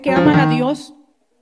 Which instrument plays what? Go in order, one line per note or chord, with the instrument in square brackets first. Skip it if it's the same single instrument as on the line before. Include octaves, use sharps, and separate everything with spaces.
[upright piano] F#3
F3
D3
D#3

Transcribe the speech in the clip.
que aman a Dios,